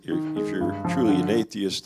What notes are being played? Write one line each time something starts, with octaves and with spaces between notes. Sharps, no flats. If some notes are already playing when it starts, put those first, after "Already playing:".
D#3
G#3
G2
F3
D3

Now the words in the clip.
if, if you're truly an atheist,